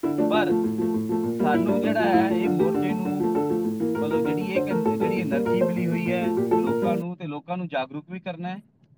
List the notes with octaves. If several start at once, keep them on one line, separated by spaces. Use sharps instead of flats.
D3 E4
F3 A3 D4
D3 F4
F3 A3
A2
F3 A3
A2
F3 A3
A#2
G3 A#3
A#2 E4
G3 A#3 D4
A2 D4
F3 A3
A2 E4
F3 A3
D3 F4
A3 G4
D3
A3
D3
F3 A3
D3 A4
F3 A3
A2
E3 A#3
A2 A#4
E3 A#3 A#4
D3 A#4
A3
D3 C5
A3 A#4
A2 A4
G3 A#3 A4
A2
G3 A#3
A#2 A#4
A3 C5
A#2
A3
A#2
F3 A3
A#2 G4
F3 A3 A4
A#2 A#4
G3 A#3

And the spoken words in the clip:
ਪਰ ਸਾਨੂੰ ਜਿਹੜਾ ਹੈ, ਇਹ ਮੋਰਚੇ ਨੂੰ ਮਤਲਬ ਜਿਹੜੀ ਇਹ ਜਿਹੜੀ એનર્ਜੀ ਮਿਲੀ ਹੋਈ ਹੈ, ਲੋਕਾਂ ਨੂੰ ਤੇ ਲੋਕਾਂ ਨੂੰ ਜਾਗਰੂਕ ਵੀ ਕਰਨਾ ਹੈ